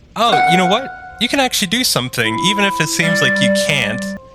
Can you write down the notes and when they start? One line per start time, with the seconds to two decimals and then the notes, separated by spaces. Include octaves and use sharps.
0.29 F5 F#5
2.24 E4
3.02 G3 D5
3.42 G3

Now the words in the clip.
oh you know what you can actually do something even if it seems like you can't